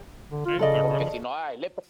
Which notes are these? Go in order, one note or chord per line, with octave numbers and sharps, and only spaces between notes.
D3
F4
C#3 A4 D5 D#5